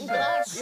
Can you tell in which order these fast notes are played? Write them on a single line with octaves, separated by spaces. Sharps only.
F5 F6 D5